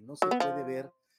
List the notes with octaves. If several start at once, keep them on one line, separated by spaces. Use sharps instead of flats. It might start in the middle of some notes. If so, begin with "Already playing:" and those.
F#3
B3
F3